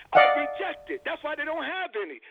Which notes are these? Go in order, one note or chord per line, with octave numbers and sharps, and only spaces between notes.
D5 D#5 F5 F#5